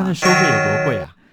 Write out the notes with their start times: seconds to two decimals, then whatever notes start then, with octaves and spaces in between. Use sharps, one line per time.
0.22 D#3 F#3 C#5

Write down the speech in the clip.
那那收费有多贵啊？